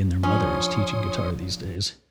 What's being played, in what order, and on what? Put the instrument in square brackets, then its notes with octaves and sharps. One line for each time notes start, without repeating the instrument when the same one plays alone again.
[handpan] F3 D4 [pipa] C#4 [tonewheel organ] C#5 C6 D#6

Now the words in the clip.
and their mother is teaching guitar these days,